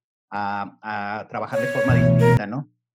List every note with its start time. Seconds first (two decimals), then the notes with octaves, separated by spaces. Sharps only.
1.53 C#5
1.89 B2 E3 A3
2.20 A#4